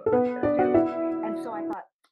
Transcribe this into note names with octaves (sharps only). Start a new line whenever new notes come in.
A4
B3 B4
D4 D5
F#4 F#5
E4 E5